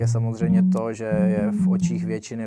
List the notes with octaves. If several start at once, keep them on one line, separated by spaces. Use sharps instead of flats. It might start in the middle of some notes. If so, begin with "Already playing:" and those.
Already playing: A#2
F3
F#3
F3
F#3
G#3
F#3
F3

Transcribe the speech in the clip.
je samozřejmě to, že je v očích většiny